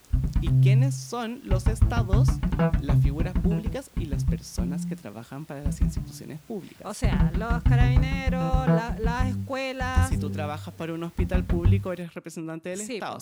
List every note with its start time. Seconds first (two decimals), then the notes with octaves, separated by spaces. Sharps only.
0.13 C3
0.24 D3
0.36 D3
0.47 C3
1.51 A#2
1.66 A2
1.81 A2
1.97 A#2
2.13 C3
2.28 D3
2.43 F3
2.52 D3
2.59 E3
2.73 D3
2.89 C3
3.04 D3
3.20 D3
3.35 E3
3.44 F3
3.51 E3
3.66 E3
3.97 A2
4.12 C3
4.28 E3
4.58 F3
5.65 E3
5.81 E3
5.96 D3
7.04 A#2
7.12 F3
7.20 E3
7.34 F3
7.50 E3
7.66 C3
7.80 C3
7.96 D3
8.12 F3
8.27 F3
8.40 E3
8.54 D3
8.67 E3
8.89 F3
9.04 E3
9.19 G2
9.81 F2
9.96 F2
10.11 G2
11.19 F2
11.34 F2
11.49 F2
11.65 G2